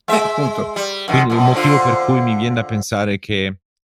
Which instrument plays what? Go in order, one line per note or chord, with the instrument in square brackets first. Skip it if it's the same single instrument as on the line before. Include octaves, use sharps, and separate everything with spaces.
[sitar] G#3 E5
G3
F#2 D#3 E3
F#2 B2
D3 C4 F4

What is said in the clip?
Eh, appunto. Quindi il motivo per cui mi viene da pensare che